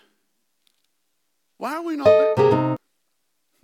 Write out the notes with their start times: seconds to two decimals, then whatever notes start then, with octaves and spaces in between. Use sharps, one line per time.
2.05 A4 D#5
2.37 C3 A#3 G4 G#4
2.51 C3 D#4